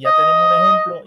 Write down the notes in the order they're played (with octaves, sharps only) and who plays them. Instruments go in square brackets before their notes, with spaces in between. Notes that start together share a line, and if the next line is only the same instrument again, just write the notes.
[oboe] D#5